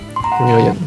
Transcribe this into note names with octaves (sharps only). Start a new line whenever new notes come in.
C6
A#5
F#5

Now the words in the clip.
terminó yendo.